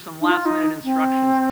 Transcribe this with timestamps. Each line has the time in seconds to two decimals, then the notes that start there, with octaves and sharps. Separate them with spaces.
0.21 D#4
0.27 F4
0.46 D#4
0.84 C4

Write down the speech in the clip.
some last minute instructions.